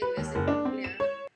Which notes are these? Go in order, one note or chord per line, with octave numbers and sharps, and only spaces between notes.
B4
D#2
F#1
D4
C4
E7
C#5